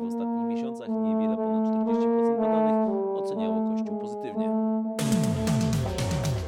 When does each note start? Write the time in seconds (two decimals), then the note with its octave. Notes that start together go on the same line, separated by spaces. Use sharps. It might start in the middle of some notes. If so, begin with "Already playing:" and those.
Already playing: A#3
0.87 A3
1.37 A3
1.86 A#3
2.37 A3
2.86 G3
3.36 A3
3.85 G#3
4.35 A3
4.85 A3
5.34 A3
5.84 F#3